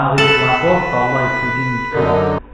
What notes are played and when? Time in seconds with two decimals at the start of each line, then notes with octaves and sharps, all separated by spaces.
0.18 A4 B4 E7 F#7
1.93 F#2 D3 D#4 A#4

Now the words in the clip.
un riche ou un pauvre, Allah est plus digne que.